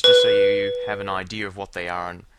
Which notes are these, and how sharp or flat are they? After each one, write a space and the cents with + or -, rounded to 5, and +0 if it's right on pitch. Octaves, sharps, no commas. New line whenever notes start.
B4 +0